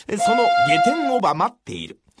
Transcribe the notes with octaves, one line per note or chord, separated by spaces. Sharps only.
F5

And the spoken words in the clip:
その下天をば待っている。